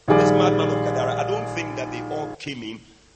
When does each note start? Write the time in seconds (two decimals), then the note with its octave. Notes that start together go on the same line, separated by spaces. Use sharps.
0.08 A#1 D#3 G3 G#4 D5